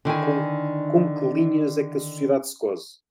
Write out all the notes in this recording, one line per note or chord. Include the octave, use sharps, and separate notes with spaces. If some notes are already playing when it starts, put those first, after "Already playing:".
D3 D#3 E4 G#5